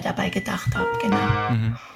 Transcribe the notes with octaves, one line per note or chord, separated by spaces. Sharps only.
B6
A#4 F6
G#2 F#5 D6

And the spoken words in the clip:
dabei gedacht habe, genau. Mhm.